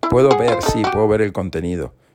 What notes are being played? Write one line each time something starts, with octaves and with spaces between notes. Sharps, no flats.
E4
G#4 F#5
F4 C5
D#4 A4
F#4 G4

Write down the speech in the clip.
Puedo ver, sí, puedo ver el contenido,